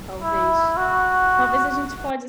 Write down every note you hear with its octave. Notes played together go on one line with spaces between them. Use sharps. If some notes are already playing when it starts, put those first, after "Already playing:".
E4
F#4